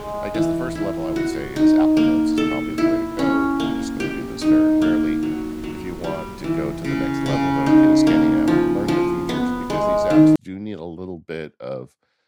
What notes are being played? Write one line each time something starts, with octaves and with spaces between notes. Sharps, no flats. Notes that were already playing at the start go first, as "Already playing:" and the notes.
Already playing: G#3
E3
E4
F#4
D#4
A#3
A4
E4
C#4
A#3
G4
D#4
A#3
F#3
F#3
G3
E3
C#3
C#3
D#4
A#3
F3
F3
B3
G#3
D#3